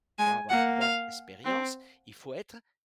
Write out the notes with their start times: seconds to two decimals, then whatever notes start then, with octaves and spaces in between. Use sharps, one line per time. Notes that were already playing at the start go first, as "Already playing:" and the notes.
0.18 G#3 G#5
0.49 A#3 F#5
0.81 F5
1.45 C4